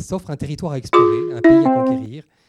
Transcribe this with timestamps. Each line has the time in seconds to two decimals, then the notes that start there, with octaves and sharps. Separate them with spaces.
0.93 F4 G#4 D6
1.44 E4 E5
1.65 C4